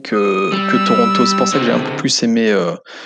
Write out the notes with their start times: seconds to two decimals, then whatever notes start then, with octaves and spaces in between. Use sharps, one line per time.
0.14 D#6
0.53 G3 E6
1.53 D3 C4